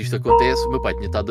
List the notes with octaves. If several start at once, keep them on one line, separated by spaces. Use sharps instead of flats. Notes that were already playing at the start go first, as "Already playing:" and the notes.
B2
B1 A#4 A#5 B5
E2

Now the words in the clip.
isto acontece. O meu pai tinha estado